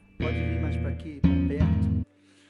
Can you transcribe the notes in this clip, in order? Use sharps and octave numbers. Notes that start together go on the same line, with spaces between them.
E2 A#2
E2 F3 C#4
E2 G#2 D#3